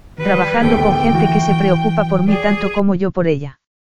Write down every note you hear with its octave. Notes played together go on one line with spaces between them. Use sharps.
D#3 G3 B4
D1 D#2 B3 A4 G5
E3 E4 F#4
G#4 D5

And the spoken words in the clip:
trabajando con gente que se preocupa por mí tanto como yo por ella.